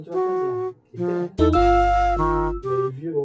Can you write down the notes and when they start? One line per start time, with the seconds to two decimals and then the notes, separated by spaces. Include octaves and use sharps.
0.13 F#4
0.97 F3
1.39 E2 D#4 E4 A4
1.53 G1 F4 F5 E6
2.18 D#3
2.64 G4